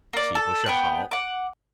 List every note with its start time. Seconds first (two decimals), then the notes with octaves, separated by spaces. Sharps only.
0.13 A#3 D5
0.35 A4
0.66 B3 G5 F#6
1.11 F#5 D6